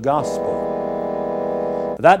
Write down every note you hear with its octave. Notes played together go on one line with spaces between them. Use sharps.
E3 G3 G#3 A#3 B3